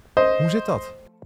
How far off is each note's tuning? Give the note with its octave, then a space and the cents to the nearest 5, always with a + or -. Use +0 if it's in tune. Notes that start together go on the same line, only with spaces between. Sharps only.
C5 +0 D#5 +10